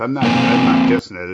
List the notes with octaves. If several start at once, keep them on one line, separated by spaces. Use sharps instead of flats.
F3 A#3 C4 A#4 G#5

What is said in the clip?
I'm not I'm not dissing it.